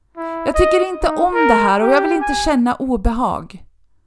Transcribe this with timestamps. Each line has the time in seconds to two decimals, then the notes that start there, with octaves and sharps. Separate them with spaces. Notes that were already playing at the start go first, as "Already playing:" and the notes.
0.17 E4
0.54 D#5
1.02 D#4
1.33 A#4
1.80 G4
2.21 G#5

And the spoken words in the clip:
Jag tycker inte om det här och jag vill inte känna obehag.